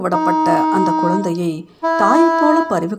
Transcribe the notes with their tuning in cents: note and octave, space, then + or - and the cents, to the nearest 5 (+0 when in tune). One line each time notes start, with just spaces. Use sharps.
D#4 +20
E4 -5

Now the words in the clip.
விடப்பட்ட அந்த குழந்தையை தாயைப் போல பரிவு